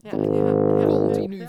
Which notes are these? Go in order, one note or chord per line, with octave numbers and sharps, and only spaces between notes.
G#1